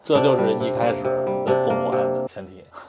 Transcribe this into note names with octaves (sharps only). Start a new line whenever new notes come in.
C3 D4
G3
C3
A#3
C3
G3
C3 D4
A#3
C3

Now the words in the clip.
这就是一开始的纵火案的前提。